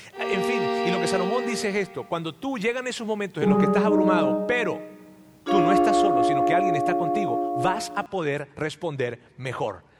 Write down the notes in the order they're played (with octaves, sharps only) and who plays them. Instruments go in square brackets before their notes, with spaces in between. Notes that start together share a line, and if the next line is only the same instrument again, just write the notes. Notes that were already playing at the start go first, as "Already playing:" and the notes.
[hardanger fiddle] A#3 G4
[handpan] F#3 G3 G#4
[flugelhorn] D#4
[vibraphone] D4 F4 G#4 C#5 F5 C#6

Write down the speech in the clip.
en fin. Y lo que Salomón dice es esto, cuando tú llegan esos momentos en los que estás abrumado, pero tú no estás solo, sino que alguien está contigo, vas a poder responder mejor